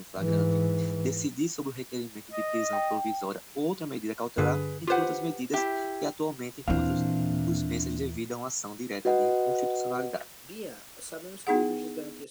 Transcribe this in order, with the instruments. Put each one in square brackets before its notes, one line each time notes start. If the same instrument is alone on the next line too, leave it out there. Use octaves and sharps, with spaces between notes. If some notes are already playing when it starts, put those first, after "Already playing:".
[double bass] G#2 E3
[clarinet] D#5
[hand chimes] G5
[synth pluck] G2 D3 [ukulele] G#4 B4
[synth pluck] F4 C5 [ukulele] G4 B4 F#5
[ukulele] E4 G4 [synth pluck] E5
[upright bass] D#2 E3 [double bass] A#2 [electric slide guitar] C4 D4 F5
[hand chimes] F#4 B4 D#5 F#5
[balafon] B3 D#4 E4 G#4 F#5